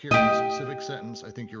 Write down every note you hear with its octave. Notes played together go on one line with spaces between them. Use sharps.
G4 D#5